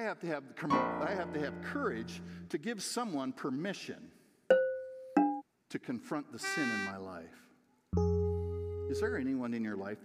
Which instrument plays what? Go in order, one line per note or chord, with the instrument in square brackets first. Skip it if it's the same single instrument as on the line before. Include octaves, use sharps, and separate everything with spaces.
[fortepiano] A#1 B5 C#6 [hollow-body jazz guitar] F2 D4 C5
[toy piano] C5
D4
[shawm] G4
[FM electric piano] F2 G#4